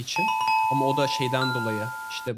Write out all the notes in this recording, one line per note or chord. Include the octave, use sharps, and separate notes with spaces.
A5
B5
B5
A5
F6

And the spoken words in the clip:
için ama o da şeyden dolayı işte